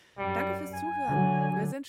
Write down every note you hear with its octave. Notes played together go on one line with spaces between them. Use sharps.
F#2 G3
G#5
D3 F#3